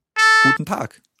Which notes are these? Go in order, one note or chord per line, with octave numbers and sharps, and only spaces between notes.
A4